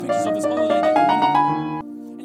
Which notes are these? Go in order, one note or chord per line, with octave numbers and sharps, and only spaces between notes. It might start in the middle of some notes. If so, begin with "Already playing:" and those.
Already playing: A#1
D5 F5
G#2
D#5
G#2 D5
D#5
G#2 D5 F5
D#5 F#5
D3 F5 G#5
F#5 A#5
D3 F#5 A#5
G#5 B5
D#2